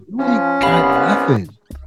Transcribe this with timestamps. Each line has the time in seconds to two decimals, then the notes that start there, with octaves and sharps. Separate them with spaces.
0.19 F3 C#4
0.62 C2 B3 G4 F5 B5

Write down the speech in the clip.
you ain't got nothing.